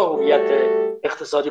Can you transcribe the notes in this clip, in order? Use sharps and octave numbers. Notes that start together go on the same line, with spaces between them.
G3 A3 F#4 G4 A4